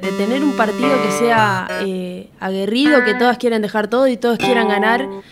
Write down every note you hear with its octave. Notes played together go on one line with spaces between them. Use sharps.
G3 G4
D3
B2 E6 F6
F#3 D#5 G#6
B3
G3 G#5 A5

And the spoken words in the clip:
de tener un partido que sea eh, aguerrido, que todas quieran dejar todo y todos quieran ganar.